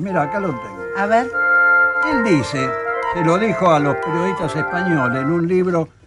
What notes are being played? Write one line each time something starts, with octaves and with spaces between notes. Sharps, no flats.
F4 A4 C5 A5
C5 C6
F4 A#4
D4 A4 C5 F5 F6
E6
D4 A4 C5 F5 F6
A#4 A#5
C5 C6
D5 D6
E4 A#4 E5 E6
F5 F6
C5 C6
A#4 A#5
F4 A4 C5 A5
F4 F5
E5
F4 G4 A#4 G5
A4 A5
D4 G4 C5 D5 D6
E5 E6
F5 F6
G5 G6
F4 C5 F5 F6
E5 E6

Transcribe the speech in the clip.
Mira, acá lo tengo. a ver, Él dice, se lo dijo a los periodistas españoles en un libro